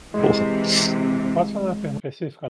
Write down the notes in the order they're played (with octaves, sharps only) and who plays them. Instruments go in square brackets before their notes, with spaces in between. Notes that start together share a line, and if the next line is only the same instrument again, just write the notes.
[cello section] C3 E3 [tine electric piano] G#3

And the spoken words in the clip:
Porra. Posso fazer uma pergunta específica?